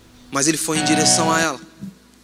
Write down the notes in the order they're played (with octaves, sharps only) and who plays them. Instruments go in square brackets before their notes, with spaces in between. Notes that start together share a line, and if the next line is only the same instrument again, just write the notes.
[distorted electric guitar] B1 [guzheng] F#3 [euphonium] D#4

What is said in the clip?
mas ele foi em direção a ela.